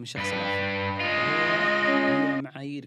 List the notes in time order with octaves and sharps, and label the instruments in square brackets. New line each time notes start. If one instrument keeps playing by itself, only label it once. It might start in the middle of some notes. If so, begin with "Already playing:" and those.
[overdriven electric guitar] G2 B4
[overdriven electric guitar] G#3 F4 [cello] D#5
[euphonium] C#4